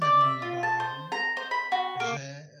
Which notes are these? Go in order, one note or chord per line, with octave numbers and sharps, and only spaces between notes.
D5
E5
F4
A5
C5
A#5
C5
B5
F#4
A#3